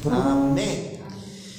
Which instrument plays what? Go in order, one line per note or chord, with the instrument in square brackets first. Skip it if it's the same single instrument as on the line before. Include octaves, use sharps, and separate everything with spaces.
[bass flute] D3
B3
F#3
C#4